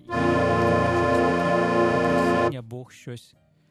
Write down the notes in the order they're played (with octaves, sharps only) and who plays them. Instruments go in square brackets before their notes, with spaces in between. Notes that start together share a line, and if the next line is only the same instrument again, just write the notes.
[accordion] F2 A#2 F4